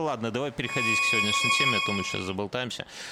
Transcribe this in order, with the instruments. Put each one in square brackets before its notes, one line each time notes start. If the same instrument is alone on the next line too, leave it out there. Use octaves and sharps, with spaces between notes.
[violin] C#6 D#7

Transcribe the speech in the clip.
Ладно, давай переходить к сегодняшней теме, а то мы сейчас заболтаемся.